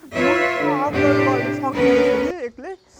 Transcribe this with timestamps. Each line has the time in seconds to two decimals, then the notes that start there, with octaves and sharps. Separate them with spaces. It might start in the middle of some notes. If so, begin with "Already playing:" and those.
0.15 F4 B4 C#5 E5
0.59 D3
0.91 A2 C3 D4 G4
1.74 D2 B3 C#4 A#4 B4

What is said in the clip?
म ट्राभल गर्न सक्दिनँ थिएँ कि एक्लै।